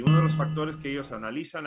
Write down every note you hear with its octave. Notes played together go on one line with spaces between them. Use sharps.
D#3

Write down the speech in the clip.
uno de los factores que ellos analizan